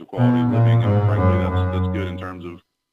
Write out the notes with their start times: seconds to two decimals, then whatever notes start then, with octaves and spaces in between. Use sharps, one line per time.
0.17 B2
0.50 A#2
0.83 G#2
1.16 F#2
1.49 F#2